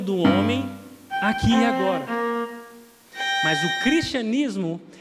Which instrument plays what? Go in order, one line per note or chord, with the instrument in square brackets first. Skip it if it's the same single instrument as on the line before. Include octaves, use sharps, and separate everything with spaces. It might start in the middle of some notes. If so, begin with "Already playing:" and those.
[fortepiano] G2
[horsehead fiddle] G5
C4
A#3
[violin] G5 A#6